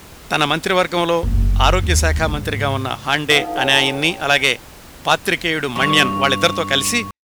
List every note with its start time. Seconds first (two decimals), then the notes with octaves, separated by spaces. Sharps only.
1.23 F#1
1.83 D#2
2.17 G#2 C#3
3.30 D#4 A4 B4 F5 F#5
3.55 G#4 A4 C#5 G5 A5
5.76 G2 C#6 F7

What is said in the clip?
తన మంత్రివర్గంలో ఆరోగ్యశాఖ మంత్రిగా ఉన్న హాండే అనే ఆయన్ని అలాగే పాత్రికేయుడు మణ్యన్ వాళ్ళిద్దరితో కలిసి